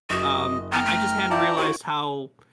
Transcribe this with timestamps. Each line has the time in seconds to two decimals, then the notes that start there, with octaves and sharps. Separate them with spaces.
0.10 F#1 F#4 D#5
0.73 B3 G5 A#5 F6
0.86 A3
1.30 E4 F4 D5 E5 G5 A5 A#5
1.57 D#2 E4 F#4 C5 C#6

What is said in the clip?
Um, I, I just hadn't realized how